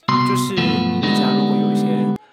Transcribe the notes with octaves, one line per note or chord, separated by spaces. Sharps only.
C2 B2 C6
B1 G2 F3 A3 B3
D3 G3 G#3 B3 D#4